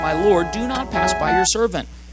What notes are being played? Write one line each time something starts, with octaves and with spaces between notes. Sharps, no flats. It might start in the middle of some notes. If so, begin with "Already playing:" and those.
Already playing: E2 E5 G#5
D3
E2
F#3
E2
F#3 E5 G#5
D2
F#5 A5